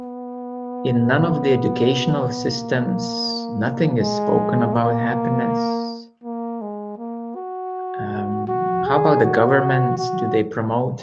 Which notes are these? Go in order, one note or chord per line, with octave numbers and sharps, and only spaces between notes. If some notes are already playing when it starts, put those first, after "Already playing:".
Already playing: B3
B3
A#3
G#3
A#3
A#3
G#3
A#3
F#4
F#4
G#4
F#4
F#4